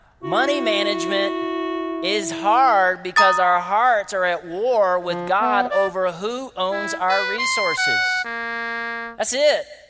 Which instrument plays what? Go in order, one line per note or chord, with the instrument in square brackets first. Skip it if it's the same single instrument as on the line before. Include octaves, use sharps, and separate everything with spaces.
[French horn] E4 [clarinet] F#4
[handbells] A#5 D#6 A6
[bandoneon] F3
B3
D5
[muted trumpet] E4
B4
C6
F#5
A#3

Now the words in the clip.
Money management is hard because our hearts are at war with God over who owns our resources. That's it.